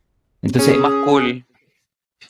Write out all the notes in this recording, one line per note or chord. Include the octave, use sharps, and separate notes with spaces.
C#4 G#4